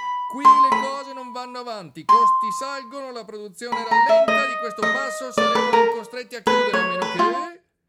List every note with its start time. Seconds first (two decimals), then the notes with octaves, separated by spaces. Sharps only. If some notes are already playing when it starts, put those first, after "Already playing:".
Already playing: B5
0.45 C6
0.72 B5
2.09 C6
3.72 B5
3.91 A#5
4.09 E5
4.28 D#5
4.82 D#5
5.38 D5
5.55 B4
5.73 A#4
6.47 B4
6.73 C#5
7.02 B4
7.19 F4